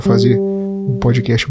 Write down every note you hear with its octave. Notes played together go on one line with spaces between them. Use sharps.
G3